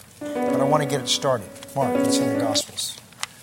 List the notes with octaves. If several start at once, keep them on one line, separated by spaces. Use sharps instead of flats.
D4
B3
C#4
B3
C#4
C#4
C#4
D4